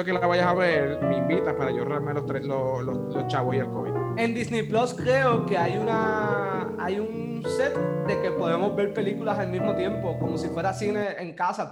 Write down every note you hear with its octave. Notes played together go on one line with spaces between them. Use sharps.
E1 A#4 C5
D#2 D#3 C5 D5
E2 C#5 D#5
C#3 F3 D5 E5
E2 A4 B4
C#3 F3 G#4 A#4
E1
D#2 D3 G3 B3
E1
D#2 D3 G3 B3
B1 F#4
A#2 F#3
B1 G4
G#4
F4 G4
A#2 F#3
D2
C3 F3 G#3 B3
D2
C3 F3 G#3 B3
F#1 F#4
G#4 A#4
F#2 D#3 F#3 A3
G4 A4
F#1 A#4
B4
G#4 A#4
F#2 D#3 F#3 A3
F2
D3 F3
F2 A4 B4
D3 F3 B4 C#5
D#2 A#4 C5
C#3 F3 A#3 C5 D5
D#2 C5 D5
C#3 F3 A#3
E1 C#5 D#5
E2 C3 D#3 F#3 D5 E5
E1
E2 C3 D#3 F#3
E1
B2 G#3 B3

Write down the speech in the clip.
yo que la vayas a ver, me invitas para yo ahorrarme los, tres- los, los, los chavos y el COVID. En Disney Plus creo que hay una hay un set de que podemos ver películas al mismo tiempo, como si fuera cine en casa.